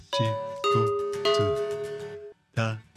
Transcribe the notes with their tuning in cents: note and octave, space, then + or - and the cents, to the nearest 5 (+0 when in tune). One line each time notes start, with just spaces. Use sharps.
C#5 +20 B5 +0
G#4 -40 D#6 +0
G#4 +0 E5 +5 C6 +45